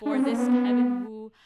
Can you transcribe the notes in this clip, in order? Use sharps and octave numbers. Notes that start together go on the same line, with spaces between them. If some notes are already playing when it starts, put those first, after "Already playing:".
D4
C4
C#4
A#3
B3